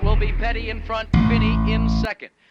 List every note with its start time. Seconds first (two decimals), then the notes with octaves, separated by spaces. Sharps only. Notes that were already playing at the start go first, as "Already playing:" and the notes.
0.03 D#1
1.13 A1